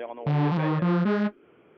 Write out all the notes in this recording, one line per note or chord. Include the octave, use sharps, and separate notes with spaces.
D3
F3
D#3
F3
G#3